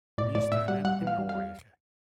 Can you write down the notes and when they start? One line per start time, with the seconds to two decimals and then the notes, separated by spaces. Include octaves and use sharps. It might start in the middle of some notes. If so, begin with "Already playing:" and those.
0.18 A2 D5
0.35 A2 D5
0.52 A2 E5
0.68 G3 F#5
0.85 G3 F#5
1.01 E3
1.07 F5
1.18 G3
1.29 F5
1.35 G3